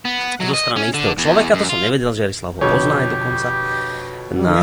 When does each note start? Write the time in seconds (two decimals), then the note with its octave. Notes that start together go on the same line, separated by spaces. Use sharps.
0.05 B3
0.40 F#3
0.54 D#5
0.77 C#4
0.94 D3
1.18 E2
1.54 F#2
1.69 F4
2.61 F2 B2 D3 G4 C#5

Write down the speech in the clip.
zo strany istého človeka. To som nevedel, že Jarislav ho pozná aj dokonca. No, na...